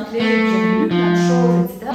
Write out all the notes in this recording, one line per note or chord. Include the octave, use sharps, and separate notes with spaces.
A3
F3